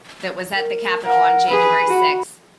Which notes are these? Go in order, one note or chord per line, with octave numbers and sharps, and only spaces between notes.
A#4
A#4 F#5
G#4 B4 B5
F#4